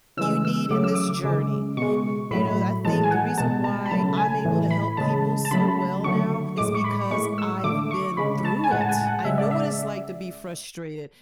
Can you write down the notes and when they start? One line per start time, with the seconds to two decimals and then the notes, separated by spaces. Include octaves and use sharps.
0.17 C#3 E3 G#3 E6
0.45 E6
0.70 C#3 F#3 A3 D6
0.84 E6
0.95 D6
1.24 C#3 G#3
1.77 B2 G#3 C#6
2.31 A2 F#3 A3 B5
2.85 A2 E3 G#3 A5
3.03 G#5
3.11 F#5
3.37 B2 G#3 A5
3.64 A5
3.86 B5
3.91 C#3 F#3 A3 A5
4.17 G#5
4.45 A2 E3 A3
4.71 B5
4.97 C#3 G#3 A5
5.45 A5
5.51 C#3 F#3 A3 B5
6.04 D3 F#3 A3 C#6
6.58 A2 G#3 D6
6.75 C#6
6.84 B5
7.11 A2 G#3 C#6
7.38 E6
7.64 D3 A3 D6
7.91 C#6
8.17 C#3 G#3 B5
8.45 A5
8.64 G#5
8.71 A2 G#3 F#5
8.81 A5
8.89 G#5
9.07 F#5
9.25 C#3 G#3 E5
9.38 D5
9.51 E5